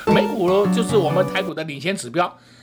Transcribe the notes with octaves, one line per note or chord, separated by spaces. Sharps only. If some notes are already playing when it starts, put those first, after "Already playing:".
G#3 F#4 A4 A#4 A5
F3 C#6
F#3 D4
C#3
B3 D5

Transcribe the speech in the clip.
美股就是我们台股的领先指标。